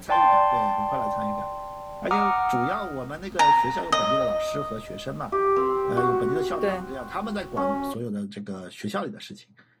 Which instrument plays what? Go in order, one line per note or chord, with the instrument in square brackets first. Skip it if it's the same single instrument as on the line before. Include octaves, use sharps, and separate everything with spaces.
[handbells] D5 G5 A5 C6
F#5 A#5 D6 D#6 F6
[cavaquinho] A#5
D#5
[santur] G4
C4
F#4
C#4